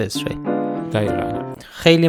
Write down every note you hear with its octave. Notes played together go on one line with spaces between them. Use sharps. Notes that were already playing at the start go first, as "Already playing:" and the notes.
D3
G#3 B3 D4 F4
E3
B3 D4 F4
C3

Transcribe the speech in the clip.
اسرائیل. دقیقا. خیلی